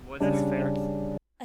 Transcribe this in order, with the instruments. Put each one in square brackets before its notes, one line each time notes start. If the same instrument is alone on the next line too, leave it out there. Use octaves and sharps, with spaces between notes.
[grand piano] C#3 G3 D4